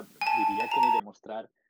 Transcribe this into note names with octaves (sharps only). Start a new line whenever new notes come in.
G#5
A5
A5
A#5
A5